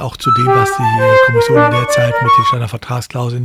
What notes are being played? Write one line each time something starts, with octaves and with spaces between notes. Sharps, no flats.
E6
G4
A5
C5
A#4
D4
C#6
D5
A#4
C#6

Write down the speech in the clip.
auch zu dem, was die Kommission derzeit mit den Standardvertragsklauseln